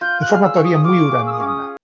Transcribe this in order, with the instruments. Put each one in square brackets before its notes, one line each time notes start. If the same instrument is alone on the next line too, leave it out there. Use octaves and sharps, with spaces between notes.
[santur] F4 [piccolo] G6
[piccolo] F#6
[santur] G#4 [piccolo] F6
[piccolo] E6
[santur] C#5
[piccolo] D#6
D#6
[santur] F4 [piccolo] D6
[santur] G#4
[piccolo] E6
D#6
[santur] C#4 [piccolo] D6
[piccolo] D#6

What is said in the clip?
de forma todavía muy uraniana.